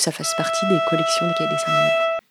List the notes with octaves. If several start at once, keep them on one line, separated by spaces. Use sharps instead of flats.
E5
E5